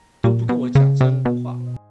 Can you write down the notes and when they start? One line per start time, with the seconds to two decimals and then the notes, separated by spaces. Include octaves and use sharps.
0.24 A#2
0.49 B2
0.75 C#3
1.01 C3
1.25 B2